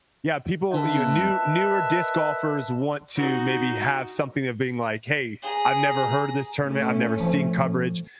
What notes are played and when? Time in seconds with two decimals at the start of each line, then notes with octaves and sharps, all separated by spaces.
0.74 A#4 B4 D#5 E5 A5
3.15 D#4 F#4
5.43 G#4 A#5
6.58 A2 A3 C#4
7.20 F3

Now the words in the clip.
Yeah, people, you know, Mm. new newer disc golfers want to maybe have something of being like, "Hey, I've never heard of this tournament. I've never seen coverage.